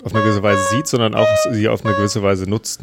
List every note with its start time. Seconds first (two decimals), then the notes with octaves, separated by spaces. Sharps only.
0.15 C#5
0.49 C#5
1.17 D#5
1.86 C#5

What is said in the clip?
auf eine gewisse Weise sieht, sondern auch sie auf eine gewisse Weise nutzt.